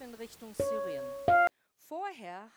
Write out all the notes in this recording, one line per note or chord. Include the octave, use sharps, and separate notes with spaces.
C#5
F5